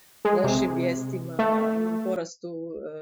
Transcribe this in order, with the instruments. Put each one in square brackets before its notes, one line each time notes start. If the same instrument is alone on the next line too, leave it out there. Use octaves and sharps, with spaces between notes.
[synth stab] G#3
C3
A3